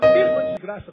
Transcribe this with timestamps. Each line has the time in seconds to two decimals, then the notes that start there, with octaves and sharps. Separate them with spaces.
0.02 D#5